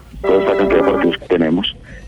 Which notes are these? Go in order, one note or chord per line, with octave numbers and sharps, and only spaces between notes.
G3 E5
C#4 G4